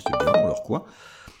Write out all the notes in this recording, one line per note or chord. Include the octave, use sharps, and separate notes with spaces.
G5
D5
B4
D5
D#5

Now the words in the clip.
étaient bien dans leur coin.